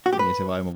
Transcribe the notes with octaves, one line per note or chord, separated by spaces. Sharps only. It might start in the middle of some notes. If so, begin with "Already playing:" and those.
F#4
G4
B4